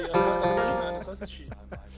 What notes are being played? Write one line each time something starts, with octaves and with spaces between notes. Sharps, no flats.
F3 G3
F3
A#3